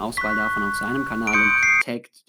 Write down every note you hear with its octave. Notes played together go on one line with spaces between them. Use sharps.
C#6 F#6 B6
D7
C6 D#6 G6 C#7
C7